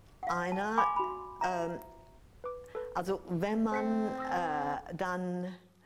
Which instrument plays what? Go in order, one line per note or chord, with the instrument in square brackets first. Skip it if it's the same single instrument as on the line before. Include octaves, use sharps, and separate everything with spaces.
[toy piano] F5 F#5
A5
F5 G#5 B5 C6 D6
F#4 B5
E5 A#5
[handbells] B4 D6
A4 B4
[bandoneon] C4 [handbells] C5 B6 C#7
[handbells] D#6 E6 A#6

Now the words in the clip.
einer, ähm, also wenn man äh, dann